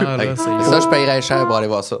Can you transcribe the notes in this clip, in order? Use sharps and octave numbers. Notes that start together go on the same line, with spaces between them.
E4
F4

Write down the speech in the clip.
Là, c'est... Ça, je paierais cher pour aller voir ça.